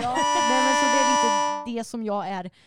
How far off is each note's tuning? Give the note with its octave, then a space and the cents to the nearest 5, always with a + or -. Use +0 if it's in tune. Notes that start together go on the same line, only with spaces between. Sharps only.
D4 +0 B5 -15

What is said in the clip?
Ja, nej, men så det är lite det som jag är